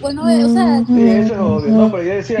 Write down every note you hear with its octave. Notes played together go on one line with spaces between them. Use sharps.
A#3
B3
A#3
A3
G#3
A3